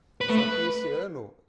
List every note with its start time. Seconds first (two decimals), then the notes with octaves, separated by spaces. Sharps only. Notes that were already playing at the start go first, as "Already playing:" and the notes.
0.21 B4
0.29 A3
0.37 B4